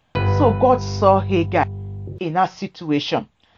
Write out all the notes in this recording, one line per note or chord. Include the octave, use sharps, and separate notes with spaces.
G1 B4